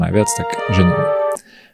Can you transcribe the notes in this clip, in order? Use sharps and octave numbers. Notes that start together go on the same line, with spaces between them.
A#4 F5 A#5
G#4 D5 D#5
G4 A4 D5